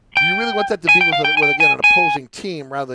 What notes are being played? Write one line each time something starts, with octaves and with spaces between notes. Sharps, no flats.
G5
G#5
G5
F5
G5
G#5
G5
G#5
G#5